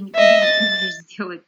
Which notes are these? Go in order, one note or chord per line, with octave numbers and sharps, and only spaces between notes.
D#5 E5
A6